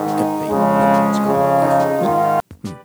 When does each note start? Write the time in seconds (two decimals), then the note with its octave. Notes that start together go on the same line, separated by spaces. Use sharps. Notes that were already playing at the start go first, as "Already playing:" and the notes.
Already playing: G#2 D#3
0.13 D#4
0.49 F2 C#3 G#3
1.24 F2 C#3
1.61 D#4
1.98 G#2 D#3 F4